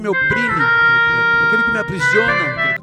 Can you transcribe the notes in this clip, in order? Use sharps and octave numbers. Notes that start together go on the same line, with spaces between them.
C5
B4
A4
A#4
B4
C5
D5
E5